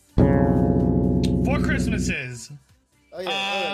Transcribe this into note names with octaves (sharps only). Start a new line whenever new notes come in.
B1 F2 C#3